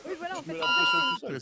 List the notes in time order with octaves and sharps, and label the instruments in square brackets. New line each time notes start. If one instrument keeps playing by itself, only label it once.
[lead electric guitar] B5 [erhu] F6